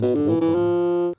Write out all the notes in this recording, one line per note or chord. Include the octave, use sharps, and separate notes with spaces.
B2
D3
E3
E3
F3